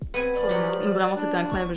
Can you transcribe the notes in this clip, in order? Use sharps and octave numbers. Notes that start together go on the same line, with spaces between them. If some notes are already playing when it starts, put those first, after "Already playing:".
B3 C4 G#5
F3 D5
F#3 G4
D4
C#6